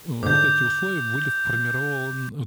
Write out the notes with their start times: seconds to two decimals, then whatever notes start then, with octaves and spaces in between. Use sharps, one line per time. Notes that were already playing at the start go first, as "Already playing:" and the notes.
0.23 G#2 D3 D6 G6